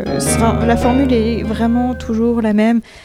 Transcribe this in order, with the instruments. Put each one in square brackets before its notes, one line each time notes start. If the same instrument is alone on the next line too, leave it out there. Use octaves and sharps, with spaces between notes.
[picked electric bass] D2 C#3 [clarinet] B3 [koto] G#5
[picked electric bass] D#2 [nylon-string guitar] G#2 C3 G#3 [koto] D#3 G4 A4
[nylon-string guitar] B2 F3 [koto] F#3
[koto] C3 D4 A#5 [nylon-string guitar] G4 B4 F5 [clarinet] C5
[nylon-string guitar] C4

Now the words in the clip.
Enfin, la formule est vraiment toujours la même.